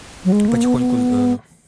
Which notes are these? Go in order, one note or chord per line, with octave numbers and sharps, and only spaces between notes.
F#3
G#3
A#3
B3
B3